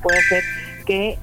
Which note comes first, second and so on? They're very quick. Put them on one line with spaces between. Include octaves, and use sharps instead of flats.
G6 A6 B6 D7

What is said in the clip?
puede hacer que